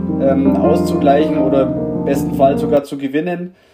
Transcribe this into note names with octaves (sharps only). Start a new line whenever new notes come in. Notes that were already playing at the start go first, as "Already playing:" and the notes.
Already playing: F2 G3 C4
D#3
F2
G3 D4
F2 F4
D#4
D#3
F4
F2
F3 D#4
D4
D2 D#4
C3
A#3
F3
D2
C3
A#3